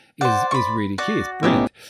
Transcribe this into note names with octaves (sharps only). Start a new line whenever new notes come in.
C5 D5 F#5
B5 C#6
F#4 D5
A2 B3 C#4 D#4 G4 E5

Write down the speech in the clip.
is is really key. It's brilliant.